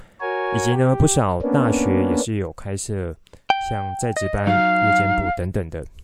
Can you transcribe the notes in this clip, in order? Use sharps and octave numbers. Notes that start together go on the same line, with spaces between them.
F#4 A#4 C#5 G#5
G4
A#3 B3 C#4 D4
G5
D#5
F#3 D#4 F5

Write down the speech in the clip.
以及呢，不少大学也是有开设像在职班、夜间部等等的，